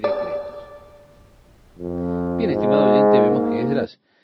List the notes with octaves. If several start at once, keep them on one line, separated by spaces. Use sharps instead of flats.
D5
F2
G#2
A#3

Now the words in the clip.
decretos. Bien, estimado oyente, vemos que Esdras